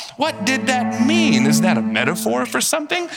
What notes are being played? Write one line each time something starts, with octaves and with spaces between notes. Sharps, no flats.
A2 A3